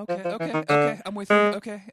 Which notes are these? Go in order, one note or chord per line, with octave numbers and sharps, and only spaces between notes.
F3
F3
E3
D#3
D3
G#3